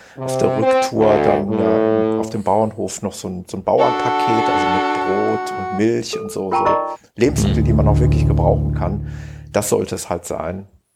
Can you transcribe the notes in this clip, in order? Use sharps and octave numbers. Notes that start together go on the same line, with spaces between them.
C3
C4
D2
A2
D4 F#4 A4 F#5
A4
F4 A#4 G5 A5 A#5 C#6
D#4 A#4 D5 D#5 A#5 C#6
A1 D2